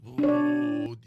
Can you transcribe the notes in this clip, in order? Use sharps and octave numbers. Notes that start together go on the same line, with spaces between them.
D4
C#5
D5